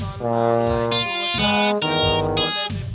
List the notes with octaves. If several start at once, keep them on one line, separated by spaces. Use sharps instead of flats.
A#2
F4
G#3 B3
E2 D#3 A#4
G#4